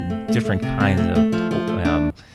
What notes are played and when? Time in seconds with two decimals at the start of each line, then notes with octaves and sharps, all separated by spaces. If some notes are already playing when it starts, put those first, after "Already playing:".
Already playing: C4
0.10 A3
0.28 A3
0.45 A3
0.62 C3
0.80 C4
0.97 A3
1.15 A3
1.32 F3
1.51 F3
1.67 A3
1.85 D4